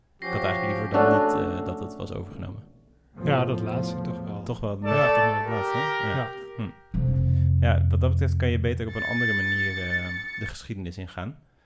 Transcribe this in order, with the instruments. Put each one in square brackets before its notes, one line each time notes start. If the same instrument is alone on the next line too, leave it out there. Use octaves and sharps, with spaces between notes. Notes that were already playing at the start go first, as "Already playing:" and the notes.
[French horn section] F3 [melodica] C#4 F#4 [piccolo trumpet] G4 [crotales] A#6 C7
[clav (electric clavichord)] A3 C#4 D4 F#4 A4
[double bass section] E2 A2 F3
[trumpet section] A3 A4 D5 A5
G4 A#4
[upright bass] F2 C3
[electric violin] A6 C#7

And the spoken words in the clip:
ik had eigenlijk liever dan niet dat het was overgenomen. Ja, dat laatste toch wel. Toch wel, neig Ja. toch naar het laatste, hè? Ja. Ja, wat dat betreft kan je beter op een andere manier eh, de geschiedenis ingaan.